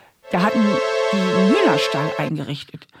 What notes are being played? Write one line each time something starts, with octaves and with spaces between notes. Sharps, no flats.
A4 C5 C#5 E5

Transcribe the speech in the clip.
Da hatten die einen Hühnerstall eingerichtet.